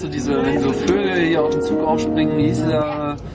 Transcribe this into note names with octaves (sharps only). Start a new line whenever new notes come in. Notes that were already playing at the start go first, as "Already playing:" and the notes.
F#4
B3
A#4
F#4
G#4
C#4
F#4
D#4
A#4
F#4
D#4
A#3
D#4
A#3
B2
D#4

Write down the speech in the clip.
so diese, wenn so Vögel hier auf den Zug aufspringen, wie hieß dieser,